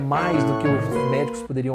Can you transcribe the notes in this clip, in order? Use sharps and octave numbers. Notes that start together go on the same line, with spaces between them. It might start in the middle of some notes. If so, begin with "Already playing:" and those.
D#2 A#3 C#6 F#6
A2 C#4 E4 E6
A2 C3 D#3 C#5
A#3 F#4 B4 C6